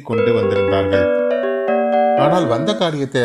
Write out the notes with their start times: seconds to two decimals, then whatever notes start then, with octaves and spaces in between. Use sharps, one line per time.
0.13 A#4
0.18 B3 B4
0.43 G4
0.56 B4
0.68 D4
0.93 B3 B4 D5
1.19 B3
1.31 C#5 E5
1.43 G4
1.68 A#3 D5 F#5
1.92 G4 D5 F#5
2.17 E4 C#5 E5
2.42 A#3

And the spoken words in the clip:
கொண்டு வந்திருந்தார்கள். ஆனால் வந்த காரியத்தை